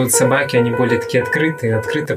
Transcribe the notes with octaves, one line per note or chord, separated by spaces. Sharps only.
A#4
B4
A#4
B4
A#4
B4
B4
A#4